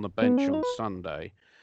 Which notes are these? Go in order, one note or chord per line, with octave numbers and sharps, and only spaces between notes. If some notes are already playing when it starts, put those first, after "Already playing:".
B3
C#4
D#4
B4